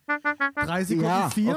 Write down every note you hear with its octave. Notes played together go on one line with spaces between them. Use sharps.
D4
D4
C#4
D4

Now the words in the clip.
Drei Sekunden, Ja, vier.